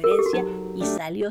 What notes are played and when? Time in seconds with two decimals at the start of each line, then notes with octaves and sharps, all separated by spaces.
0.04 A#4
0.11 A4
0.19 G4
0.26 F#4
0.33 F#3 D#4
0.80 A3 D4 G4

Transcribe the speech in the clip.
herencia y salió